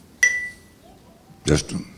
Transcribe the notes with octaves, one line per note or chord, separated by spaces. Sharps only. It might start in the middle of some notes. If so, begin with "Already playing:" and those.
B6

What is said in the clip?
just a